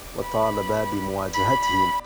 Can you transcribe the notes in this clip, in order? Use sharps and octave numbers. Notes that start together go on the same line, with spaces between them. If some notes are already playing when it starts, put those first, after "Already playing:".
B5
B5
B5